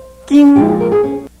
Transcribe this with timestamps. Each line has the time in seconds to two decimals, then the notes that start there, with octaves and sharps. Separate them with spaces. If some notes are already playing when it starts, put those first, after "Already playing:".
Already playing: C5
0.56 A#2 F3 G#3 G4
0.68 G#4
0.80 A#4
0.92 G#4
1.04 C#4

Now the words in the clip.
经